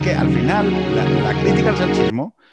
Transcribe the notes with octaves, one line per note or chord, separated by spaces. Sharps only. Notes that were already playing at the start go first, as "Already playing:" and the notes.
Already playing: D#2 C#3 F#3 D#4
F#4
G#4
A#4
G#4
D#4
F#4